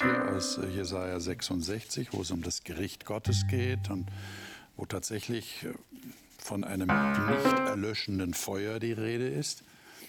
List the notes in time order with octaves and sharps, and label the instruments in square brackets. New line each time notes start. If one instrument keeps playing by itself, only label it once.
[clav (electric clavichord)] B3 C4 D4
[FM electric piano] G2
[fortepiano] C#2
C#3
C4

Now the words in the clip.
hier aus Jesaja 66, wo es um das Gericht Gottes geht und wo tatsächlich äh, von einem nicht erlöschenden Feuer die Rede ist,